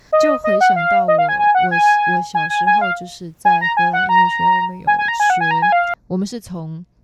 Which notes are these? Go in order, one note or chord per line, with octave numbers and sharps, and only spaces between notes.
D#5
D#5
F#5
F5
D#5
F5
G#5
G#5
F#5
G#5
G#5
G#5
G#5
F5
G#5
A#5
G#5
F#5
A#5
G#5
G#5
A#5
G#5
F#5
G#5
A#5
G#5
F5